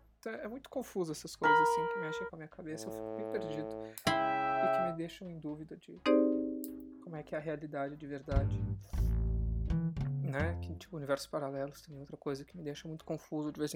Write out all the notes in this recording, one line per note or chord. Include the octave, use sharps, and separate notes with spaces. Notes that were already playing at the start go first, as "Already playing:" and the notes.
A#4 B5
A2
C#3 E4 E5 G5 B5 C6
C4 D#4 G4 G#4 C5 D5
A1 G2
A1 D#2
D#3 E3
C#3 B3
F2